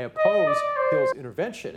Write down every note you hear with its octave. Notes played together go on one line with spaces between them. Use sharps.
D#5
D5
C5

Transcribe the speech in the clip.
oppose Hill's intervention